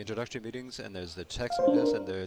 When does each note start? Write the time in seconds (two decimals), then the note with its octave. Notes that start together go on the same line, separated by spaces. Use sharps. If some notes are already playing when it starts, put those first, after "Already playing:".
1.50 F5
1.59 C5
1.68 D4
1.76 A#4